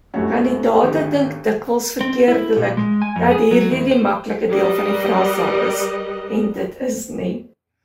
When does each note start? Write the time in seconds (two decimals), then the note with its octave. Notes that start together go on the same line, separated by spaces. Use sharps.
0.14 C2 F#2 A3 F#4 C#5 D#5
0.83 G#1 D2 G4
2.01 C4
2.28 E4
2.56 A#2
2.77 G#3
3.02 G#5
3.16 F2
3.31 G#4
3.51 F#3
3.70 E2
3.91 C5
4.49 G3 G4 A#4 B4 D#5